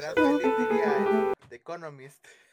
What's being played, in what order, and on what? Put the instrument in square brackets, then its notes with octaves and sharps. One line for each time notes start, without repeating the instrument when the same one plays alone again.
[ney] D#4 [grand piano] B4
[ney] C#4
D4
[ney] C4 [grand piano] A4
[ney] B3
[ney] A#3 [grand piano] G#4
[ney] A3
[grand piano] G4
[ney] G#3
[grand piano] G4
[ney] A3